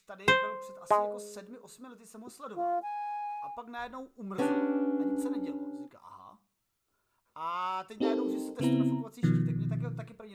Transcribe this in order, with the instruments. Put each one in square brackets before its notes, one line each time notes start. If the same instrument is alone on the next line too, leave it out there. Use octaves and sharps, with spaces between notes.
[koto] C5
[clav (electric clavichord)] G#3
[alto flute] F4
G#5
[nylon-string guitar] B3 C#4 D4 G4
[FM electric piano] C4 D#4 G4 A4 A#4 C5
C#3 B3 C4 E4 A#5
B2 D#3 F3